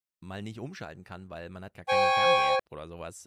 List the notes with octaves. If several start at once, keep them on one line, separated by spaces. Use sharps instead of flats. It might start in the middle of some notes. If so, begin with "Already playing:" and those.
C5 G5 G#5 C#6